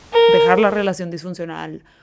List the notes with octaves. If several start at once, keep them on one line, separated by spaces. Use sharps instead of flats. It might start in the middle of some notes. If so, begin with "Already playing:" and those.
A#4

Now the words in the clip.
dejar la relación disfuncional